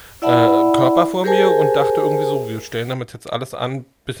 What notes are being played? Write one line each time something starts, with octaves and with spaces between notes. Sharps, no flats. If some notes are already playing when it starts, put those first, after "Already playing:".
E4 D5 E5 F#5 A5 B5
G4 G#4 A#4 C5 G#5 A5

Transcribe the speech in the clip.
äh, Körper vor mir und dachte irgendwie so, wir stellen damit jetzt alles an, bis